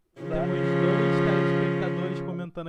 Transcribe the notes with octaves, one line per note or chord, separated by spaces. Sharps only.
C#3 F3